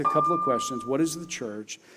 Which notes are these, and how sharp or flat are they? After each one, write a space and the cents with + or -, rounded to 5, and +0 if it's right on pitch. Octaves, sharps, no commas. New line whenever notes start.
D6 +30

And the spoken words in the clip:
a couple of questions. What is the church?